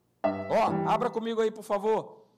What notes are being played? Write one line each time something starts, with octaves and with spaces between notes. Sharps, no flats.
G2 E5
E3 G3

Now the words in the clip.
Ó, oh, abra comigo aí, por favor.